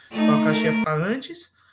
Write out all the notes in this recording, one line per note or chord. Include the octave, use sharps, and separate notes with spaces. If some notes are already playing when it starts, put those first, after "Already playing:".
A3 D#4
A3 A#4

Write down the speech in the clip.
Então a caixa ia ficar antes,